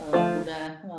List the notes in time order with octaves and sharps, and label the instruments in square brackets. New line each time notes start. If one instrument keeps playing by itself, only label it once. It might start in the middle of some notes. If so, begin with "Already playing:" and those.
[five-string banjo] F3 A3 F4 C5